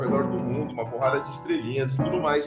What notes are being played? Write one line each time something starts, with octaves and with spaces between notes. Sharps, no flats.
F2 B2 F#3 G3 A3
G#5 A5 B5 C6 E6 F6
A1 D#2 D4 C#5 D#5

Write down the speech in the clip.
redor do mundo, uma porrada de estrelinhas e tudo mais.